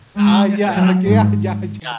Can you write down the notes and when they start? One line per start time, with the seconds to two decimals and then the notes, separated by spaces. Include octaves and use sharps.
0.15 G#3
0.75 F#3
1.05 G#2